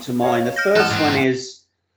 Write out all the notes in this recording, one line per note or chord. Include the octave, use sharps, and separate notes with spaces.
C#5 D#5 F5
F6 G6 A#6
A1 A4 F#5 F6 F#6
G#2 C4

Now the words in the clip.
to mind. The first one is,